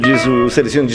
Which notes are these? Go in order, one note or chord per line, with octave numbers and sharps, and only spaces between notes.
D#5
E4
C#5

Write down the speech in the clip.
diz o Celestino, de